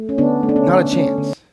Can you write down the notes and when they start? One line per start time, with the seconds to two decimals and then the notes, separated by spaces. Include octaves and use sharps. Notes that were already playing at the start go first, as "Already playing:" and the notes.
Already playing: A3
0.09 C#4
0.18 D3 B3 D4
0.43 A3
0.49 D4
0.56 C#4
0.68 D3
0.93 A3 C#4
1.18 D3